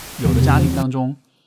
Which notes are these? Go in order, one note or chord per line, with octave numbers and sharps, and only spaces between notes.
E2 C3
C3
F3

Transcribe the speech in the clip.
有的家庭当中，